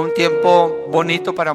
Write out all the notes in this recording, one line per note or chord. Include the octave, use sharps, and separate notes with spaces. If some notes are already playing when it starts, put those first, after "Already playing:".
Already playing: A#4
F2 D3
D2 D3
F#2 D3 F#4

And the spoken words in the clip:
un tiempo bonito para